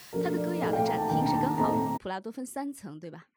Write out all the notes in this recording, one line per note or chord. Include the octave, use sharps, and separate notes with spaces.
F3 A3 D4 A#4
D5
A2 A3 D#4 F5
G5
A#5
A5
D#3 A#3 D4 G5
A#5
A5
A2 A3 C4 D#4 A#5